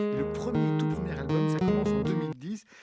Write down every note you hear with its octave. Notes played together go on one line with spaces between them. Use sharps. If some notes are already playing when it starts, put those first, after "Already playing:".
Already playing: G#3
D#2
D#3
D#2
D#3
F#3
D#2 G#3
G#3
D#3 A#3